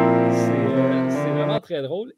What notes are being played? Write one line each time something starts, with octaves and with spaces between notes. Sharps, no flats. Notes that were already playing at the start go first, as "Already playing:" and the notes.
Already playing: A#2 F3 C4 E4 A#4
C3
D3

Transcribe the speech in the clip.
C'est euh, vraiment très drôle.